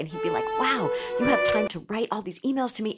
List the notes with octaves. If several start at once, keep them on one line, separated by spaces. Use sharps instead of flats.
A4
F#4 B4
D5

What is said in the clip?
And he'd be like, wow, you have time to write all these emails to me